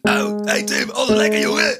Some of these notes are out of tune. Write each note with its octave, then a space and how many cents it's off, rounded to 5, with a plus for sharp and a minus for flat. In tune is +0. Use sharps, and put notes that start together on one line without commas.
G#3 +0
G#3 +45